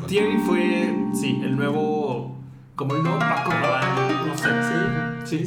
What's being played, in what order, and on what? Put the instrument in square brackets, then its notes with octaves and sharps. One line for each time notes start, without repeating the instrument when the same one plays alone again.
[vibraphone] G3 A3 A#3 C#4 D4 G4
[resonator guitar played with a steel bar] C#5
C4
A#3
G#5
A#2
D5
F#3
G4
D#4
[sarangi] A#3 [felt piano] F#6 G6 A#6